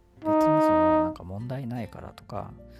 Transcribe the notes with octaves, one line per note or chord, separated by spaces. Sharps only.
D#4